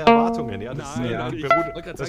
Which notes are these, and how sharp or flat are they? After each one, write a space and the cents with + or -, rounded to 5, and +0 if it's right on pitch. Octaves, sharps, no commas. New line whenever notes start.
A#3 -15
E5 +35